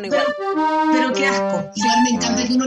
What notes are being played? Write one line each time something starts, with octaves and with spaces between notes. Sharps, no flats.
D5
G4
D#4
G3
A5
F2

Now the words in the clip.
no, igual. pero, pero qué asco. Sí, Igual me encanta que uno